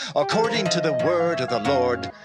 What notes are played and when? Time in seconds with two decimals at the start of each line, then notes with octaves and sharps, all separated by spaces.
0.22 G4
0.32 F3 G#4
0.44 F3
0.49 E3 A#4
0.65 F3 D#5
0.99 F3
1.20 F5
1.32 E5
1.48 F5
1.65 F#2 F#3 F5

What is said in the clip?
according to the word of the Lord